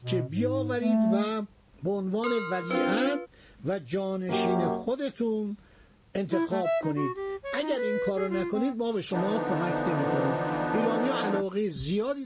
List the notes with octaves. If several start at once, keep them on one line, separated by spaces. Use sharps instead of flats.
B2
G#2
A3
A#4 C6 F6
C4 D4 F4 B4
F#2 A#3 G4
E4
A3
E5
D#4
F#4
G4
C#5
D#4
B4
G#4
F4
C4
D3 E3 F3 B3 D4 D#4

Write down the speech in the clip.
که بیاورید و به عنوان ولیعت و جانشین خودتون انتخاب کنید. اگر این کارو نکنید ما به شما کمک نمی کنیم ایرانی ها علاقه زیادی